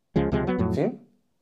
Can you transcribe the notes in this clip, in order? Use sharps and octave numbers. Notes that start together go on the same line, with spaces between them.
C#2 C#3 F3 G#3
C#2 C3 F3 G#3
F#3 B3
F2 A2 F#3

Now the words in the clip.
Film?